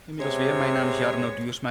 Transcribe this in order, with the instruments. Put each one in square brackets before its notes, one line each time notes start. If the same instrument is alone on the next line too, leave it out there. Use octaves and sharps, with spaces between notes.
[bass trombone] C3 [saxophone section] G#3 B3 C#5